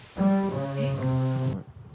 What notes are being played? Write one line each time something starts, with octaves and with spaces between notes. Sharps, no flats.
G3
C#3
C3